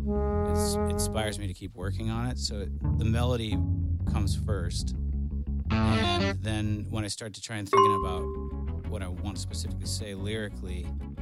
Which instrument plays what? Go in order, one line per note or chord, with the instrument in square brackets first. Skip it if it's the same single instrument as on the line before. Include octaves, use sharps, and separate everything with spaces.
[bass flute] G#3
[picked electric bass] E2 A2 D3
F#1 E2 C#4
D2 G2
[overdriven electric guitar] A2
A3
F4
G3
[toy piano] G4 C6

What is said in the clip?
ins- inspires me to keep working on it. So it, the melody comes first, and then when I start to try and thinking about what I want to specifically say lyrically,